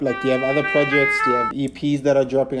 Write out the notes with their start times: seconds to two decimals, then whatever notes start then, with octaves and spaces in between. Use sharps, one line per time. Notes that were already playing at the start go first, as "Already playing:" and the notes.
0.07 G4
0.64 G4
0.91 G#4
1.19 A4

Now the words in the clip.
Like, do you have other projects? Do you have EPs that are dropping?